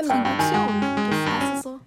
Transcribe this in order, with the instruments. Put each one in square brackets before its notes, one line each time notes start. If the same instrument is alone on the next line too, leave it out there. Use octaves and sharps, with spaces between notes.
[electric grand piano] G2 [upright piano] G5
[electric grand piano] G2 [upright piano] G5
[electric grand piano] D#3 [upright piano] G#5
[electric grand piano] G#3 [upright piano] G#5
[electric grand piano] G#3
C#4
G#3
D#3
G2
C#4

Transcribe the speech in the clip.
Distribution. Genau. Das heißt das so?